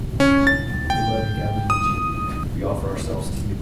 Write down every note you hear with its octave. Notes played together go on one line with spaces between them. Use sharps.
C#4
A6
G5
D#6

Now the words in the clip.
We love you, God. We need you. We offer ourselves to you.